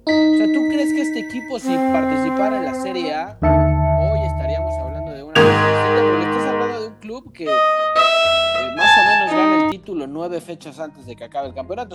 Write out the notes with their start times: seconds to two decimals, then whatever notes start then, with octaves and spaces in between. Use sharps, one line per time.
0.07 D#4 B6
1.62 C4
3.42 D#2 D3 D#3 E5 A5 C#7
5.35 G#2 D#3 G#6 F7
7.46 D#5
7.95 E5
8.77 G#5 A5
9.27 D#4